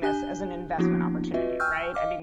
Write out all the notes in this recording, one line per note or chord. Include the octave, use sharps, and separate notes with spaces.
D4 G4 G#5 F#6 G6 G7
F3 A#3 B3 D4 E4 F#4
C4 F4 F#4 B4 D#5 E5
G5 G#5 C#6 E6 F6 G6
D#5 F5 D6 F6